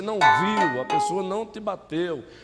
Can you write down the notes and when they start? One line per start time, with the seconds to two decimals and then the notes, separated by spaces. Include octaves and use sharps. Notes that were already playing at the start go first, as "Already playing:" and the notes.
0.21 D3 G3 A4 F#5
0.57 D4 D#5
0.90 G#4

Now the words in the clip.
não viu, a pessoa não te bateu,